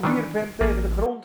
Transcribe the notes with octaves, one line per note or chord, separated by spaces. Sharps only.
D#3 E3 D4
A1 A#3 G#4